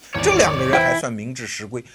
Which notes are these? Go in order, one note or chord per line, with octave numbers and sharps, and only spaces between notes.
G#1 E2 C#5 D5
E3 E4 C5 G5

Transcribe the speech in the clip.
这两个人还算名至实归。